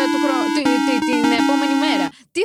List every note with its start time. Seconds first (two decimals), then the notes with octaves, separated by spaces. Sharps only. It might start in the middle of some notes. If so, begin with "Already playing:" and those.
Already playing: D4 E4
0.65 C#4 D#4
1.02 D#4
1.13 D4
1.24 C#4 D#4
1.38 C#4 D#4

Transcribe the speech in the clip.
του χρο... τι- τι- την επόμενη μέρα. Τι